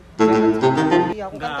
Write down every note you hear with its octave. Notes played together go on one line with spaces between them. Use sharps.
A2
A2
C3
D#3
F3